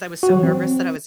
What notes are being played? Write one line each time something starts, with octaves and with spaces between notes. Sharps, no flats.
F#4
F#3
E3
C4